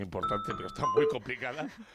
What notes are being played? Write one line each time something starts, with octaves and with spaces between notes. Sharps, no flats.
E6
D#6
C6
A4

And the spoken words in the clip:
importante, pero está muy complicada